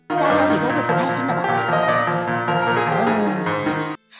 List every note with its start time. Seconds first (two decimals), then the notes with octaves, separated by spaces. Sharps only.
0.10 D#3 F4
0.18 D#4
0.25 D4
0.30 G2 D#4
0.50 D#3
0.69 A#2
0.89 F3
1.09 A#2
1.29 F3
1.44 A#2 G4
1.58 A#4
1.68 F3 D#5
1.83 D#5
1.88 A#2 D5
2.07 F3
2.27 A#2
2.48 F3 A#4
2.62 A#2 A#4
2.76 G#4
2.87 F3 G4
3.06 G#2 G#4
3.27 D#3
3.46 G#2
3.66 D#3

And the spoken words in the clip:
大家也都会不开心的吧？嗯，